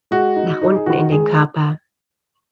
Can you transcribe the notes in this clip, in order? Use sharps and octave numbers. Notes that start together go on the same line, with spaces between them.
G#3 F#4
D#4
D#4
G#4
D#3 F#4
G#3 G#4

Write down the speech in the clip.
nach unten in den Körper.